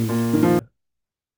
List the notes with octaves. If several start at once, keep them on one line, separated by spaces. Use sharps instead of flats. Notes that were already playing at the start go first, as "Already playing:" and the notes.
A#2
D#3
F3